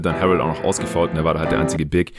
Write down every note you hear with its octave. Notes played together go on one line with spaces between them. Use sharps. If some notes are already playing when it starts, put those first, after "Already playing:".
E2 B2 G3 B3 E5
A2 F3 B3
F2 C3 E3 G3 C4 D5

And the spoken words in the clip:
dann Harold auch noch ausgefault und er war da halt der einzige Big.